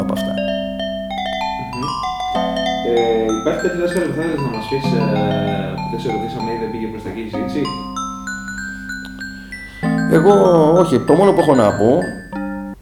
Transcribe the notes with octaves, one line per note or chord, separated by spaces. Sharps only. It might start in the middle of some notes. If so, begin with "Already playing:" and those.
Already playing: G3 C4
E5
D5
E5
E5
G5
F#5
E5
F#5
A5
B5
D6
C6
F#5
F#5
F#3 A3 C4 E5
E5
F#5
G5
E6
G6
A6
A6
B5
A5
A5
D3 F#3 B3 A5
B5
G5
E5
G5
A5
G5
A5
G3 C4
C6
E6
F#6
F#6
G6
F#6
G6
B6
E3 A3 C4 A6
G6
F#6
E6
D6
E6
A6
B6
A6
F#6
G6
A6
G3 D4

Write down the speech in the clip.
από αυτά. Mm-hmm. Ε, υπάρχει κάτι δάσκαλο που θα ήθελες να μας πεις, ε, που δεν σε ρωτήσαμε ή δεν πήγε προς τα εκεί συζήτηση. Εγώ όχι, το μόνο που έχω να πω,